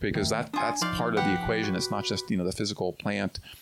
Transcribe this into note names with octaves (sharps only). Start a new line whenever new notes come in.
D#3 A3
D4 F4 G#5 D#6
F3 D#4 D5 F5 C6
G4 B4 F#5
F#4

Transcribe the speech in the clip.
because that that's part of the equation. It's not just you know the physical plant